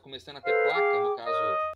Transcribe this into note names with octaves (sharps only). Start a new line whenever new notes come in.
A4 B4 C5 F5
G#4 G5 D6
A#4 C#5 D#5